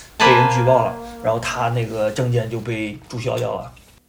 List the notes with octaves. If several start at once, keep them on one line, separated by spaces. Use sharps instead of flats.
A#3 B4 C5 G#5 A5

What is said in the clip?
被人举报了，然后他那个证件就被注销掉了，